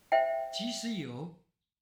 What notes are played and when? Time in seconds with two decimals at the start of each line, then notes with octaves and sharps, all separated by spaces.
0.12 C5 E5 G5